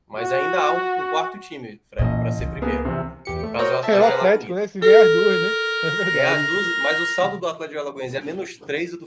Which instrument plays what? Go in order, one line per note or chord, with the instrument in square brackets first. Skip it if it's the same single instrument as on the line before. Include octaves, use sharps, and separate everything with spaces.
[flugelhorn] F#4
[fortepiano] A1 D#5 [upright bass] A#2
[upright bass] C#2 D3
[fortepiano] A#3 B3 G#4
E2 C3
[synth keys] E2 G4 C#7
A3
F#4 A#4 C5 C#5 D#5 G5
E5 A5
G#4 B4 F5 F#5 A5 A#5
[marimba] A4 [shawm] A#4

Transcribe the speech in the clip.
Mas ainda há um, um quarto time, Fred, para ser primeiro. Que no caso é o Atlético. É o Atlético, né? Se ganhar as duas, né? É verdade. Ganhar as duas, mas o saldo do Atlético de Alagoas é menos 3 e do